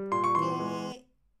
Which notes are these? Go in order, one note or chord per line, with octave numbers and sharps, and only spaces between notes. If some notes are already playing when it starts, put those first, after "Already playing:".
Already playing: G3
A#2 C6
C#6
E3 C6
G#3